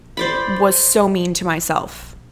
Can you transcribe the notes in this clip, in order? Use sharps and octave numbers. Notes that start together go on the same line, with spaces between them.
C5 D5 B5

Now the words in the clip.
was so mean to myself.